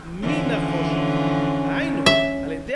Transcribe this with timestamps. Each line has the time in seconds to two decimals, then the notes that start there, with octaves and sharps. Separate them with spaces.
0.22 D3 E3 F3 C#4
2.06 E5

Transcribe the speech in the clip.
מן החושך. והיינו, על ידי